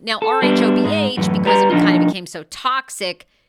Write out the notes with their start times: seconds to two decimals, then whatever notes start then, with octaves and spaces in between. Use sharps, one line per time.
0.22 A4
0.42 G3 B3 D4 E4
0.84 G#2 G#3
1.17 F#2 A2 E3
1.45 G3 B4 A#5
1.70 F3 D4 D#4 F4